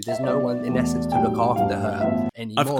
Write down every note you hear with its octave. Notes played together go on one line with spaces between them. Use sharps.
E5
B1 B2 B3 D5
E2 B2 A3
B1 A2 G3 G5
A1 G2 E3 F5
A1 A2 F3 B3 E5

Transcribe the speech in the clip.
There's no one, in essence, to look after her anymore.